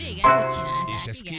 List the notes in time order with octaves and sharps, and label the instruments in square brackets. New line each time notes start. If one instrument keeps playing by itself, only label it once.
[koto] C3 E4 F#4 [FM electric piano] C6